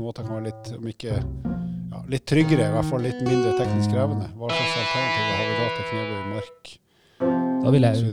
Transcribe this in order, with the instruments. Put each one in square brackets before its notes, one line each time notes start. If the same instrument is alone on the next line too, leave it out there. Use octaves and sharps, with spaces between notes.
[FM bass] A2
[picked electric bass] C2 F#2 A2 C3
E1 B1 F3 A#3
[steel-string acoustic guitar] D#3
B3
F#4
G#2
[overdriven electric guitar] B4 E5
[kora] C3 F3 G4